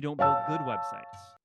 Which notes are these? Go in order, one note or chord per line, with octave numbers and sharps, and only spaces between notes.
C#5 F5 A5 E6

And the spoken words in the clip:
don't build good websites,